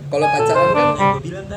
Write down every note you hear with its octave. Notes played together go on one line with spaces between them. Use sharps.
G#5
A4
C5
D4
G3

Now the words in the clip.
Kalau pacaran kan Yang gue bilang kan.